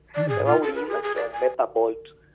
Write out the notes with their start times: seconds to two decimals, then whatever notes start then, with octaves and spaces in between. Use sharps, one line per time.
0.15 D5
0.29 G#4
0.46 F4
0.63 A4
0.75 B4
0.88 G#4
1.03 G#4
1.16 D5
1.33 G#5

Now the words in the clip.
Uhum. Então, a urina, que é um metabólito,